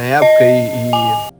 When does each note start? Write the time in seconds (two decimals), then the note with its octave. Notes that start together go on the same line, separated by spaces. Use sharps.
0.22 D#5
0.93 G#5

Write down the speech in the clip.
época e, e,